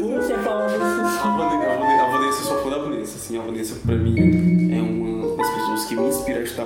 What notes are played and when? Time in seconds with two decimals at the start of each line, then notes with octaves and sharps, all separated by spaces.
0.13 B4
0.30 G4
0.58 C5
0.79 F4
1.03 F4
1.21 B5
1.39 F5
1.59 D#5
1.81 A5
2.13 D6
2.44 C#5
3.85 F2 A#2
4.17 F3 F#3 D#4 C#7
5.23 A#4
5.39 A5 B5 F#6
5.97 G4 C#5